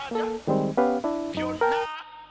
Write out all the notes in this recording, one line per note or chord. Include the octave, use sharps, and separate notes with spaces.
A#3 A4
D#3 G3 G#3 C4
B3 C#4 G4 B4 F5
D4 E4
F#2 D#4
A#4 G5 A5